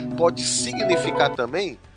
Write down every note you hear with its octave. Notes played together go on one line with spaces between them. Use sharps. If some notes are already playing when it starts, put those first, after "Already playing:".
Already playing: B2 D3
B2
B2
B2
F#5
C#3 E5
B4
C#3 A4
B4